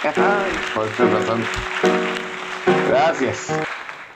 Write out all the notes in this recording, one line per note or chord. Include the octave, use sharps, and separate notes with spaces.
F#3 A#3 D#4 F#4
F#3 A#3 D#4 F#4
F#3 A#3 D#4 F#4
D#3 F#3 C4 F#4
D#3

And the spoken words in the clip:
Ay, pues con razón. Gracias.